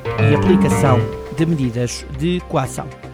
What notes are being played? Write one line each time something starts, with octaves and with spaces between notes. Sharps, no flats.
A#2
A2
G2
F#2
A#2
A2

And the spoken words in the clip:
e aplicação de medidas de coação.